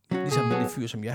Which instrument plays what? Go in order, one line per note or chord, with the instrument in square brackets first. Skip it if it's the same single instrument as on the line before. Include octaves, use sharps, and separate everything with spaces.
[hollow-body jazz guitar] F#3 C#4 F#4
[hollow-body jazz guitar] B2 [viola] G#4
[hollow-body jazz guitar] F#3 B3 F#4 A4